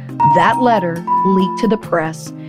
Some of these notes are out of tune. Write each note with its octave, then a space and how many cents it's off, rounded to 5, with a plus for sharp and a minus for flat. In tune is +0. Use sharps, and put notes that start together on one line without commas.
A#5 +10
B5 +0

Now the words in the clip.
That letter, leaked to the press,